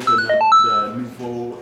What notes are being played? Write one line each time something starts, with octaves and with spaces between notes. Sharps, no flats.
E6
F#6
D#5
A5
E6